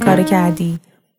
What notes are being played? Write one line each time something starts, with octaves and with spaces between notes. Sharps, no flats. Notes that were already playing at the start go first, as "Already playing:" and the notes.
A#3
D3
D#4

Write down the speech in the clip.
کار کردی؟